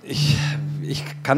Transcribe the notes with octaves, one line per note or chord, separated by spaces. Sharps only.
D3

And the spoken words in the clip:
ich, ich kann